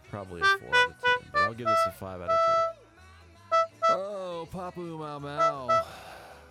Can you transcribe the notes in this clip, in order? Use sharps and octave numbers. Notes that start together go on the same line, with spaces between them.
G4
B4
B4
D5
E5
E5
E5
E5
E5
E5